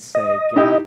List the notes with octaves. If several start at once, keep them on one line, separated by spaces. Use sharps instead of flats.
D#5
D#4 E4 G4